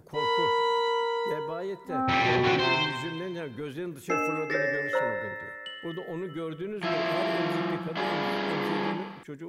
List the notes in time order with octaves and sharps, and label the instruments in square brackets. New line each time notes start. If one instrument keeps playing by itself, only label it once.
[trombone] A#4 [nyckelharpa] B5
[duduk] C4
[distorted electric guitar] F2 G3
[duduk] B2
[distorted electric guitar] D3 C4 [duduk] F#4
[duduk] C3 [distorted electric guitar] C5
[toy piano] D4 A#4 D#5 [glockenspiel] C7 E7
[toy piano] G#4 C#5 [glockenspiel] A6 A#6 C7
[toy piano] C5 D5 A#5 [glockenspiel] E6
[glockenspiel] F#7
[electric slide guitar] F3 E4
G3 D4 F4 G#4